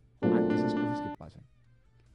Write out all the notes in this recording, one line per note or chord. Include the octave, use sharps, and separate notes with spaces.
A#2 F#3 A3 C4 D4 F4
D4
D4